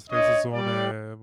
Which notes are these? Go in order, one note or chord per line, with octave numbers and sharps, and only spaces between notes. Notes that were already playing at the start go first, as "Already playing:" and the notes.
D4 C#5 D#5
G3 D5